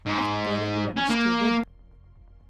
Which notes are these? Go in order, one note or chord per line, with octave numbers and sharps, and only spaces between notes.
G#2
C#4
A#3